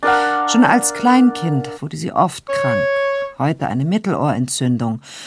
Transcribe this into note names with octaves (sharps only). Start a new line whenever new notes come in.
D4 A#4 F5 F#5
C#5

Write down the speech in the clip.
Schon als Kleinkind wurde sie oft krank, heute eine Mittelohrentzündung,